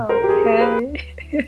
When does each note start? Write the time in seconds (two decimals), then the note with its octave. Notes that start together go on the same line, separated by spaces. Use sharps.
0.09 A#4 C5
0.24 G4
0.29 G#4
0.60 B4